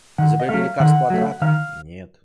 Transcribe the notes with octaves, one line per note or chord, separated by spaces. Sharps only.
D#3 F#5
D#5
F#3 A3 F5
D#3 F#5
F#3 A3
D#3 F5